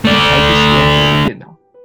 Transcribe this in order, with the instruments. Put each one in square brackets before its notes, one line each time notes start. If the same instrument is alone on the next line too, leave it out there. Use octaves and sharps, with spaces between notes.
[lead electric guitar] A3 D5